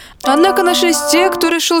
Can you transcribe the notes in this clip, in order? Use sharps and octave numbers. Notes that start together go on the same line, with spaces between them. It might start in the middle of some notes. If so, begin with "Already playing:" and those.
B3 D5
B3
B3
D4
F4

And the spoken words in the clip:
Однако нашлись те, кто решил,